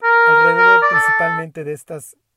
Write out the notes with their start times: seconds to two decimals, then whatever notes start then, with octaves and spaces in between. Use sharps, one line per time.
0.03 A#4
0.57 A#4
0.82 D5
0.94 A4